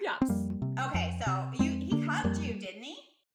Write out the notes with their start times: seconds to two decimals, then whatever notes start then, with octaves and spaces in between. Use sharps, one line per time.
0.22 C4
0.29 F2 G3 A#3
0.62 C3
0.94 F2
1.26 C3
1.59 F2 G#3 C4
1.92 D3 A#3 D4
2.24 F2 G3 A#3